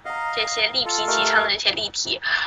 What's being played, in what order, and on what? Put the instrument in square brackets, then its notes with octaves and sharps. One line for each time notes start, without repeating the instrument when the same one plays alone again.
[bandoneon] D#5 F5 [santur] F#5 A#5
[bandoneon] F4 A4
[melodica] A3 A#4 [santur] G4 D#5 E5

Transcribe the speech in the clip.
这些例题集上的这些例题，